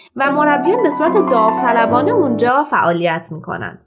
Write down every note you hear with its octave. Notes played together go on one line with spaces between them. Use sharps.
D3 F#3 C4 E4 D5
E5
F#5
A5
B5
B5
F#3 C4 E4 C6
D6
C6
B5
A5
F#5
E5
D5
A2 E3 A3 D4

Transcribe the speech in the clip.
و مربیان به صورت داوطلبانه اونجا فعالیت می‌کنن.